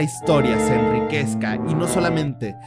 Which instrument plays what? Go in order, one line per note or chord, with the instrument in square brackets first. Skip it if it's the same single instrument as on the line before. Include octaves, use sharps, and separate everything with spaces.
[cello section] D2 A#4 F5 [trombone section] D#4 A4
[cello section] A2
[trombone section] D#2 B2
[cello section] D2 E4 F5